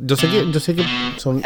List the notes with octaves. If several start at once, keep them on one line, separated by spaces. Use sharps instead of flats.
C3
A#2
B2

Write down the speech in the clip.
Yo sé que, yo sé que son.